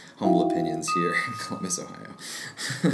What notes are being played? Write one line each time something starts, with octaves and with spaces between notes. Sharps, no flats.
D#4 E4 F#4 E5 F5 G5
D#6 E7